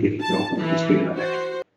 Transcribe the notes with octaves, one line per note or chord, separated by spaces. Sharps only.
A5
E3
F#4 C5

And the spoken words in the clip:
riktigt bra fotbollsspelare.